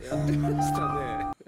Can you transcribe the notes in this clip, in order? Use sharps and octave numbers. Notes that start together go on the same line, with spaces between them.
D2 D3 D#5
F5
G5
D6
D#6
D6